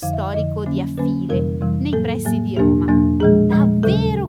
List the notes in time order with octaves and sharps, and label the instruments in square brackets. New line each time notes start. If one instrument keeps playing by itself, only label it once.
[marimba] F2 D3 F3 F5
E5
F2 D3 F3 D#5
D3 F#3 A#3 C#4
D3 F#3 A#3 C#4 B4
F2 C3 E3 G3 A#4
F2 C3 E3 G3
A2 F#3 A#3 A4
A2 F#3 A#3
E2 B2 F#3 A#3 D4 G4
E2 B2 F#3 A#3 D4
A#2 F3 G#3 G#4
A#2 F3 G#3
D#2 C#3 F#3 A4